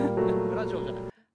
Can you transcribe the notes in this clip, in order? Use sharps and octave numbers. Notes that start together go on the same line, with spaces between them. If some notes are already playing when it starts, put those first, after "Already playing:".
Already playing: A#2 G3 A#3
F#3 A3